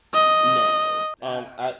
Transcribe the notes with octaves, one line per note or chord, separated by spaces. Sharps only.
D#5